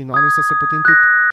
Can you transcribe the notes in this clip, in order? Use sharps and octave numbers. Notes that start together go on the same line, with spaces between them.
D#6 G#6
D#6
F#6 A#6